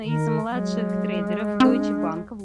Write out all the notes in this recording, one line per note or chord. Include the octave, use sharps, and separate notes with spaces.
D#3 A#4
F#3 G#3
C4 D4